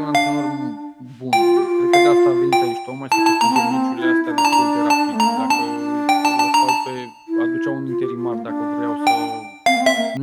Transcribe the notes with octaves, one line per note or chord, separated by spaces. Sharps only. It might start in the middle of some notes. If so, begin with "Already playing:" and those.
Already playing: D4
F5
F4 G5
G4
F4
F5
G5
E4 A5
A5
A#3 A#5
C4
A#3 A5
C4
F4
E4
E4
D4
A#5
A5
A#5
A5
A3
A#5
A#3
C4
D4 A5
G5
A5
A5
A#5
A5
E4
F4
G4
F4
A#3
D4
G5
C4 F5
A#3
C4
E5
A#3